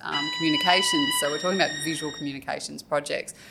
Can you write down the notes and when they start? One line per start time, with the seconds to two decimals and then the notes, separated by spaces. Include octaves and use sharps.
0.12 B5
1.27 A#6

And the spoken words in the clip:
um, communications. So we're talking about visual communications projects.